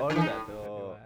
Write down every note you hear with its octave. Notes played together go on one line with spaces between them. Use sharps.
D3
E3
D#4
A2